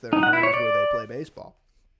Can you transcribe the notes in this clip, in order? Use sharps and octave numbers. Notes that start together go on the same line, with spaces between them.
D#4
F#5
E4
C#5
D5